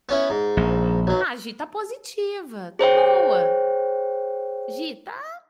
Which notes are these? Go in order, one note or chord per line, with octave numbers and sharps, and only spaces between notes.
B3 C#4 E4
G#2
A#1
B1 F#3
G#4 C5 C#5 G5